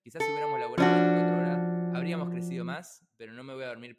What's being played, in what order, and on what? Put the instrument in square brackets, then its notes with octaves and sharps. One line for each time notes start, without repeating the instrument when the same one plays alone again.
[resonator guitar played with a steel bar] A4
[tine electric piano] F3 [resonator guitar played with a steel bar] C#4 D4 F#4